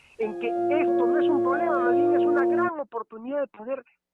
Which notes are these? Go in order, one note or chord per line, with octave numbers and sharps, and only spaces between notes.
F3 G#5
F5
A#2
A#3 C#5
D#5
A#2
F5
F3 G#5
D#5
A#2 F5
A#3
A#2